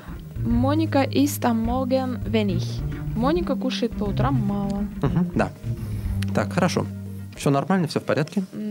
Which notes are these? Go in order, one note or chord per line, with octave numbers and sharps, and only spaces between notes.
D#3
A#2
G#2
G2
G#2
A#2
D3
D3
D#3
F3
G3
G3
C3
C3
D3
D#3
A#3
G#3
G3
F3
D3
A#2
G#2
G2
G2